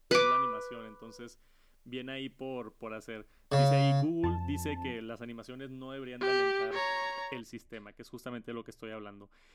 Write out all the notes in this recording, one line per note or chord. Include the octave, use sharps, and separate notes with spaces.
B4 D6
C#3
F2 A5
G4
C#5 A#5